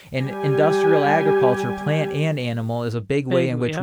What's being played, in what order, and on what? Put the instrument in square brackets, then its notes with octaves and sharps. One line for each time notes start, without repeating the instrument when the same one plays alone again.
[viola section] G3 G4 G#5